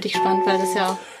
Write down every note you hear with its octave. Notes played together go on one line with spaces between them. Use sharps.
F#3 A5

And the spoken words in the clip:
dich spannend, weil das ja auch